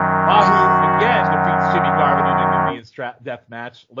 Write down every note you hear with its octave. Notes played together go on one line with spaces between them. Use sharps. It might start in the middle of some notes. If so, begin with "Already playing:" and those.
Already playing: F#2 D#3 F#3
F#4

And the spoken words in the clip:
Wahoo again defeats Jimmy Garvin in an Indian strap death match.